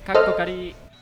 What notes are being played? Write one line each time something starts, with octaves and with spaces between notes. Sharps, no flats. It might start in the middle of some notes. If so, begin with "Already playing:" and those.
A4 C5 D#5 F6